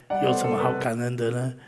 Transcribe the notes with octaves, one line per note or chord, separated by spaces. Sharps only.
G3 D5 F#5
B3 A4 C5
C3 A4
C3 B4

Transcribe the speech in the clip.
有什么好感恩的呢？